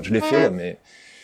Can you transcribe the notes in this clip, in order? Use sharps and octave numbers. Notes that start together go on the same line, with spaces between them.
D#4
C#3 E4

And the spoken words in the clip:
Je l'ai fait là mais